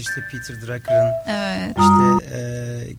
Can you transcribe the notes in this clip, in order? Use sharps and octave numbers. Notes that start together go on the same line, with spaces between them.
G6 A6
E5
F#2 G3 F4 A#5 D#6